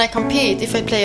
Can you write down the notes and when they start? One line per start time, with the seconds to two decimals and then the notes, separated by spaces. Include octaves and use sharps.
0.18 B2 A3 C#4
0.66 A1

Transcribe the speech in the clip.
I compete, if I play